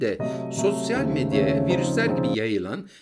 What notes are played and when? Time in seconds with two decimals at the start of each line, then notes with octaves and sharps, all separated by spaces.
0.19 C3 F#3 A3 D#5
0.56 C3 F#3 A3 D#5
0.94 D#2 C#3 A3 C4
1.32 D#2 C#3 A3 C4 C#5
1.70 C#3 F3 C4 D#4
2.07 C#3 F3 C4 D#4